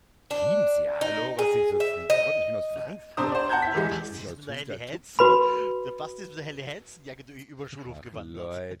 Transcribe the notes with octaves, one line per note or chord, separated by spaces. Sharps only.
D4
D#4
G#4
E5
D#5
C3 D4 C5 A#5 D#6
C5 D5
F#5 A5 A#5 G6 G#6
E4 B6
E2 E3 G#3
F#4 B4 B5